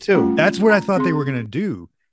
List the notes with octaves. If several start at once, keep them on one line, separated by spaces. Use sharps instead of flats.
G3 A3 C#4 F4
A#5
C4 G#4 C6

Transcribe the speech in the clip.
too. that's what I thought they were going to do.